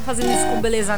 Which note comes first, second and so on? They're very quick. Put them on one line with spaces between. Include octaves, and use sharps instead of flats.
F#4 F4 G5 F#5 D#4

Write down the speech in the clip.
fazendo isso com Beleza